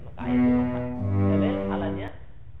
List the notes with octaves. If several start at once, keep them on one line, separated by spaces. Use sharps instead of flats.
B2
G2